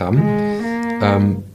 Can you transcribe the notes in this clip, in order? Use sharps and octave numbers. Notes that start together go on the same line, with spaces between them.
G#3
A#3